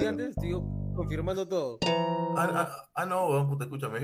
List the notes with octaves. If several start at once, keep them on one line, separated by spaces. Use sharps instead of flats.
D4
G1
E3 F3 A#5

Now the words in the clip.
día antes estoy confirmando todo. Ah, ah, ah, no, weón, puta, escúchame.